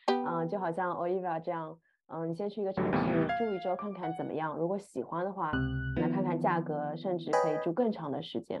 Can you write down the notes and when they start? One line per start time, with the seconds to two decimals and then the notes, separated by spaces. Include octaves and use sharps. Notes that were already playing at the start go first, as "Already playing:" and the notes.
0.08 B3 G4 B4
2.77 A1 D2 D3 F#3 G3
2.93 D#2 A2 C3 E3 G3 B3
3.29 F5 G#6
3.79 D6
4.03 F#5
5.53 C#2 C3 F#6
5.96 D#3 F3 B3 E4
7.33 B4 C#5 D#5 G5 G#5 B5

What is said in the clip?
嗯，就好像 Olivia 这样，嗯，你先去一个城市住一周看看怎么样，如果喜欢的话。那看看价格，甚至可以住更长的时间。